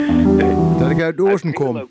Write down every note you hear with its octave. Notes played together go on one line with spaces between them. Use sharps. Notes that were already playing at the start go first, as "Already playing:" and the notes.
Already playing: D4
E2
G3
F#4
E3
E3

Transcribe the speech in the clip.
hè, Dat ik uit uit oosten kom.